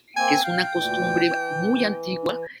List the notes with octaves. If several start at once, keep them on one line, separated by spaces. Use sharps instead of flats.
A#3 C4 G5 G#5
F5 G5
D2 A#2 E3
E3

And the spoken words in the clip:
que es una costumbre muy antigua,